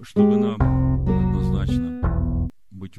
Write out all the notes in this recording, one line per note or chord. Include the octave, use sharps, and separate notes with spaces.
G#3 G4
F1 C2 C3
F#3 A#3 A#4
B3
F1 B1 E2